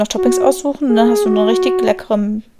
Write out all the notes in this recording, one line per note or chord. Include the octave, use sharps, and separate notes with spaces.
F#4
G#4
F#4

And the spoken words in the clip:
noch Toppings aussuchen und dann hast du einen richtig leckeren